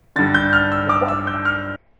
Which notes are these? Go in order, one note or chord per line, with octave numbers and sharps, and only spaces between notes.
G2 D3 A6
G6
F6
E6
D6
E6
G6
F6